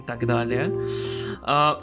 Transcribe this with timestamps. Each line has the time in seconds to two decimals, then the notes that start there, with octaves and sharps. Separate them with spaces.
0.21 A#2 A3 F4
0.51 G4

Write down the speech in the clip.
так далее. Э,